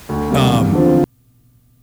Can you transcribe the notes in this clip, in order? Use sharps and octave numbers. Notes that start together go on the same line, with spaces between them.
D2
C3 G3 A#3
E2
D3 F3 C4 F4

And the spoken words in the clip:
um,